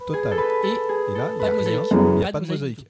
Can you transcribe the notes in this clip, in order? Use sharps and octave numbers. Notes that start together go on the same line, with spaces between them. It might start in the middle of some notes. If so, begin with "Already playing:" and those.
Already playing: B4
G#4
A4
B4
A4
G#4
A4
B4
A4
F#2 C#3 E3 B3 G#4